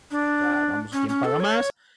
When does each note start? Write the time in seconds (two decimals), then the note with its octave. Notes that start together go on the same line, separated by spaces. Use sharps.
0.11 D4
0.93 C#4
1.09 C#4
1.24 A4
1.40 C#5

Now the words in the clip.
O sea, vamos quién paga más